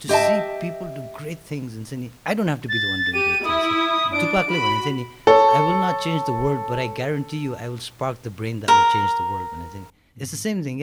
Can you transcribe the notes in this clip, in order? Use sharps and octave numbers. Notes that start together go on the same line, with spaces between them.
G4 D#5 E5 A5
A6
G4 D#7
E4 D#6
D4 D7
F#4 B5
A4 C#5
A#4